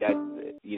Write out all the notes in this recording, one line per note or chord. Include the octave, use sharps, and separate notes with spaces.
D4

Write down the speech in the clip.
that you